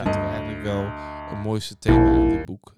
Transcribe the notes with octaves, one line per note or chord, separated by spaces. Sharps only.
D2 G2 D#5
A#1 D#2 B2 E4